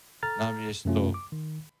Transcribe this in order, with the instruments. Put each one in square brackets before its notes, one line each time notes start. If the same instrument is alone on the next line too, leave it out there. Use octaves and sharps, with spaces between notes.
[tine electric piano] A4 A#5 F6 A6
F#2 C3 A3 C#4 F4
D6
D#3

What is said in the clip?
namiesto